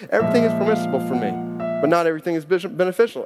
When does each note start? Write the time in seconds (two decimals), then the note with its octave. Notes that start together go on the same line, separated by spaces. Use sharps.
0.19 A#2 F3 G#3 E5
0.66 F5
1.13 F#5
1.60 E5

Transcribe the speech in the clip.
Everything is permissible for me, but not everything is beneficial.